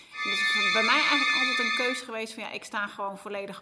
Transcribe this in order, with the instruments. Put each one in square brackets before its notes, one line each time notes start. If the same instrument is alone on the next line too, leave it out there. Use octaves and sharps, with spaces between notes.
[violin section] D6 D#6 A6 C7 C#7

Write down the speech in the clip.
Het is bij mij eigenlijk altijd een keus geweest van ja, ik sta gewoon volledig